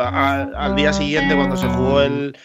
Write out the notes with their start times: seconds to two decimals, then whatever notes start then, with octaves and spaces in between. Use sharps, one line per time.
0.04 F#2 C#4
0.54 C2 G3
1.17 F1 F#3 C#4
1.62 D#2 B2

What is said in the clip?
al día siguiente, cuando se jugó el,